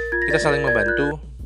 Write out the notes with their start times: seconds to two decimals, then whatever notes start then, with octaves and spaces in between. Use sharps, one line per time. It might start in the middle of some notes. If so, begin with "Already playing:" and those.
Already playing: A#4 A6
0.12 F4 G#6
0.22 A#6
0.30 D5 A6
0.49 A#4 A6
0.67 D5 G#6
0.78 G6
0.86 F4 F#6